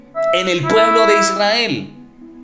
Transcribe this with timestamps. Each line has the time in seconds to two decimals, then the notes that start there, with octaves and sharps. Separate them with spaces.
0.16 E5
0.65 E4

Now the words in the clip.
en el pueblo de Israel.